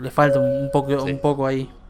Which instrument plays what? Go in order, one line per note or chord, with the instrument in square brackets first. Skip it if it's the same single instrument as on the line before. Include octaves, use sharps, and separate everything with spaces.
[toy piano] C#5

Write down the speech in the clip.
Le falta un, poco, Sí. un poco ahí